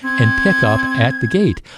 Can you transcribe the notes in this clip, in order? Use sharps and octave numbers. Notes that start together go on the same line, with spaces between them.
C4 G#6